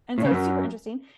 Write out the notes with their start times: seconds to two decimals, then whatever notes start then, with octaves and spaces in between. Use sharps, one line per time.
0.18 A2
0.25 C#3
0.31 F#2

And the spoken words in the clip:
And so it's super interesting.